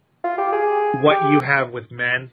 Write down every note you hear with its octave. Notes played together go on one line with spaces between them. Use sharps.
F4
G4
G#4
G4